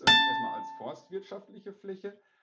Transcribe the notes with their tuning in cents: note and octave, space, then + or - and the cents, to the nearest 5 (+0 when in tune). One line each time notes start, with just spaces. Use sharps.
A5 +10